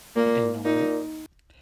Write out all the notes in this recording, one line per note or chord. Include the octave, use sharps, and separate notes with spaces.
A#2 A#3
A#2 D#4